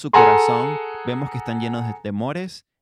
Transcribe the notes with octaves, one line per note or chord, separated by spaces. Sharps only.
G#4 A4 F#5 G#5 A#5 C6